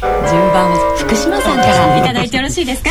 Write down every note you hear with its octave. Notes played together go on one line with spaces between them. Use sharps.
D#2 G#2 G3 B4 D5 F#5
E4 A#4 C5 D5
C#3 D4
C5
C5 F#5